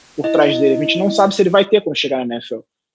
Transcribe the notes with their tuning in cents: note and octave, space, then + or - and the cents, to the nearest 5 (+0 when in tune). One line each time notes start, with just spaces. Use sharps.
E4 +0 D#5 +0